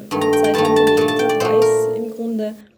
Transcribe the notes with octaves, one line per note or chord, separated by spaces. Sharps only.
G2 D#3 A3
A#5
G5
G5
G2 D#3 A3 A5
A#5
A5
A5
A#2 A3 A5
A5
G5
D5
A#2 A3 C5
A#4